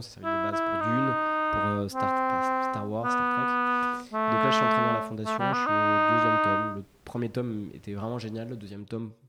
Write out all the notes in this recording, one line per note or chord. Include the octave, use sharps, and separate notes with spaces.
E4
E4
D#4
C4
B3
A3
A3
G3
B3
D#4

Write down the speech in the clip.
Ça servi de base pour Dune, pour euh, Star, Star Wars, Star Trek. Et donc là, je suis en train de lire la Fondation. Je suis au deuxième tome. Le premier tome était vraiment génial. Le deuxième tome,